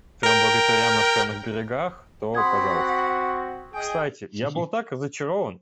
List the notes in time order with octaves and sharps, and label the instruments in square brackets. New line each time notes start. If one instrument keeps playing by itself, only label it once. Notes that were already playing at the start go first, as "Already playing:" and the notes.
[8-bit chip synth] A#4 G5
[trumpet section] C4 F#4 [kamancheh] F#5 B5 [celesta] C6 D#6 G#6
[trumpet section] G#4 [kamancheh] D#5 G5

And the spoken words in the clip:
трем богатырям на странных берегах, то пожалуйста. Кстати, я был так разочарован.